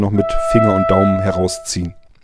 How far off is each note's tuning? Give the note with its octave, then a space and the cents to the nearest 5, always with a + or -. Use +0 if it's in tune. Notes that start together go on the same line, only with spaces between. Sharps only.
E5 +0